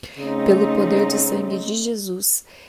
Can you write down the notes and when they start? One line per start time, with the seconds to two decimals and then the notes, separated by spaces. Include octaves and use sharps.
0.19 C#3 A3 C4 D#4